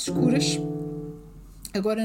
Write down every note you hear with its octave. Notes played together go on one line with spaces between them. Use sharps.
F3
D3 E3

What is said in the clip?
escuras. Agora